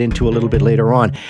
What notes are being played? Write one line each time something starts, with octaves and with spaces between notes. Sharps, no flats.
E3
D3
C#3
C#3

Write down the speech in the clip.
into a little bit later on.